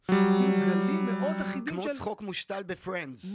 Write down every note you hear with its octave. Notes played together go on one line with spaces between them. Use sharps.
F#3 G3